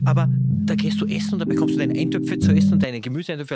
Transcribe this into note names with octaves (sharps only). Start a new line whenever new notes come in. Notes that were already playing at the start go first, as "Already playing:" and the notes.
Already playing: C3 D#3 F#3
G2 E3 G#3
E3 A3 C4 D#4 G4
G2 D#3 G3